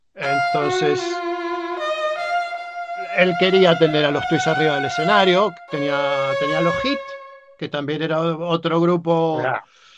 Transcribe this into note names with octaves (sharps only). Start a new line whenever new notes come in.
F5
F#4
F4
D#5
F5
F5
F#5
F5
C#5